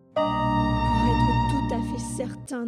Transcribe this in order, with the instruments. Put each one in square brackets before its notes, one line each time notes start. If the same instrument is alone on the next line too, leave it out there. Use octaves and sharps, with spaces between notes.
[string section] B1 A#2 [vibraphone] G3 D4 [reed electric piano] D#5 [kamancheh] A#5